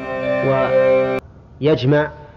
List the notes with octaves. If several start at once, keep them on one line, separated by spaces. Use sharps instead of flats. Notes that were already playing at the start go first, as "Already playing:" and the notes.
Already playing: C3 G3 C4
D5
C5